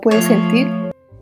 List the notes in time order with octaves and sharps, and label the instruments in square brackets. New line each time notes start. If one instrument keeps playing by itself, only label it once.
[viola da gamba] F3 [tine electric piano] A3 [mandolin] C#5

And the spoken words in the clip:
puedes sentir,